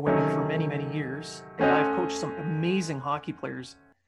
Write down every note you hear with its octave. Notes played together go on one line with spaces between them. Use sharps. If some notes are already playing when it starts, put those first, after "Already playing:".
C3 D#3 F#3 A3 C#4
A3 C#4 F#4 C5 D#5